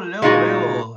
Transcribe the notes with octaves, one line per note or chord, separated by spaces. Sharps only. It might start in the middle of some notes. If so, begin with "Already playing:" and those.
A#2 G#3 D#4 F4 F#4 G#4